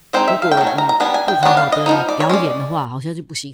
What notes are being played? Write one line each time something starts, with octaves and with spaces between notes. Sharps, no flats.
G#3 C4 D#4 C5
E5
F5
G5
D#3 F#3 A3
G#5
A#5
A#5
G3 B3 D4 G#5
G#5
G5
F#3 B3 D4 F#5
F5
D#5
F3 G#3 B3 D#4
D5
C#5
G#3 C#4 D5